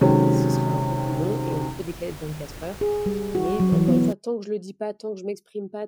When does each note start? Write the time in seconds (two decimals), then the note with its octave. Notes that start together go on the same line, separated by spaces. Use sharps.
0.01 C3 D#3 F#3 G#3 C#4 A4
2.81 G#4
3.06 G3
3.35 F#4
3.60 F#3
3.72 E3
3.88 B3